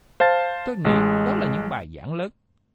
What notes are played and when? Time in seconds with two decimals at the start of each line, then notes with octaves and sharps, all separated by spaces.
0.20 C5 F5 A5 A6
0.85 A1 G#3